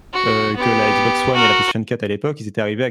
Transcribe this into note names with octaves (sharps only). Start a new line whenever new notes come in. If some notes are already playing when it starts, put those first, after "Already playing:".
F#4
B3 G4
F#4 A#4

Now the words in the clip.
euh, que la Xbox One et la PlayStation 4 à l'époque, ils étaient arrivés à